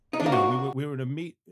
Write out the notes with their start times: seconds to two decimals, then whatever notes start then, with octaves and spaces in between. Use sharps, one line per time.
0.13 D#4
0.20 D4
0.26 A#3
0.32 F#4